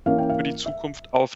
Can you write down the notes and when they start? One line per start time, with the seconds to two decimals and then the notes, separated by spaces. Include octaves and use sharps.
0.06 E3 A#3 C#4 F5
0.18 G5
0.30 F5
0.66 E5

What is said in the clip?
für die Zukunft auf